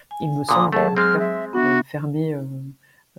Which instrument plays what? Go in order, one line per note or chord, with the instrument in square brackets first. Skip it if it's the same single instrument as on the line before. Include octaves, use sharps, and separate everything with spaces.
[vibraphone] G#5
[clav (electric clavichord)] A#2 D3 [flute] D#6
[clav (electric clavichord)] D#2 A3 [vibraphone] F#3 G#4 [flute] A5
[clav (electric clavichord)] G#3 C4 [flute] F6
[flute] E5
[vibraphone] B3 D4 E5 [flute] F#4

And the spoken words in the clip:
il me semble en tout cas, fermé euh,